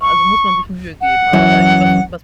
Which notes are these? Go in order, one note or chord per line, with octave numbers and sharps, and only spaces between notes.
C#6
F#5
F#2 E3